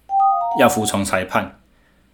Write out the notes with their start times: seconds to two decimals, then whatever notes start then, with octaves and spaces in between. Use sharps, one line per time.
0.09 G5
0.20 D#6
0.30 F5
0.41 A#5
0.51 F#5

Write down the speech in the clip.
要服从裁判，